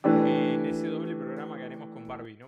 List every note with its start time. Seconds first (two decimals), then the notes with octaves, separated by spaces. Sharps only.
0.04 E3 A3 D4 G4